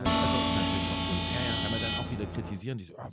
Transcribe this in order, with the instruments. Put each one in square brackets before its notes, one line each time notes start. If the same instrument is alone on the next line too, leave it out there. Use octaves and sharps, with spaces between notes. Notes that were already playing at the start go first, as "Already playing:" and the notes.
[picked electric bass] A1 F2 A#3 [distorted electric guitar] C#4 D5 [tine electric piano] E5 A5 C#6